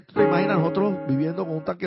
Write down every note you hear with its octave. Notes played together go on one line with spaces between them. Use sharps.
D#3 C#4 G#4